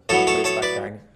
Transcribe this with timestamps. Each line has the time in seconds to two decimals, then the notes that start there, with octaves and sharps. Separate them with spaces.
0.09 A2 F#3 B3 A4 C#5
0.27 A4 C#5
0.44 A4 C#5
0.62 B4 D5